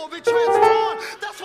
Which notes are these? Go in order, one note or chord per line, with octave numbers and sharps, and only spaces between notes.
A#4
G4
G#4
A4